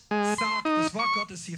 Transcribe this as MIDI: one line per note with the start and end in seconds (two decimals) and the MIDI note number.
0.11 0.34 56
0.38 0.60 84
0.65 0.87 63
0.99 1.22 85